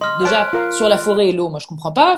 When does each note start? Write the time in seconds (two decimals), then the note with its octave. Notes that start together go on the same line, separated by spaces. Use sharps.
0.01 D#5 C6 F6
0.25 C5 C#5 A5 F#6 B6 D7
0.53 F4 A#4 F5